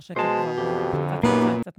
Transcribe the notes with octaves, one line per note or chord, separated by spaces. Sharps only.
B2 G#3 C5 A5
F2 G4
D3
F#2 A#2 A#3 B3 D#4 G4